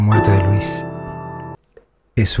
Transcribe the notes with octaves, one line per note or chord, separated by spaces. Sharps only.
F1 F2 E3 G3 A5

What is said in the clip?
muerte de Luis. Es